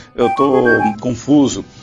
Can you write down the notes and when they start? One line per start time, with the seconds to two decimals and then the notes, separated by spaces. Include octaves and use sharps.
0.21 G5
0.37 C#6
0.51 G#4
0.64 D#4 F#4 G6
0.78 G5 G#5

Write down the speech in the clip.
eu estou confuso.